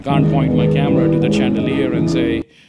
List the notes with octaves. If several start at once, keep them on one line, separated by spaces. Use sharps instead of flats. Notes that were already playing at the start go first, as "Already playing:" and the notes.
E2 D#3 G#3 D#4
G#2 D#3 G#3 B3
D#3 G3 B3 E4
G#2 E3 G#3 C#4
C#3 E3 G#3 D#4
E2 C#3 E3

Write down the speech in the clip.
can't point my camera to the chandelier and say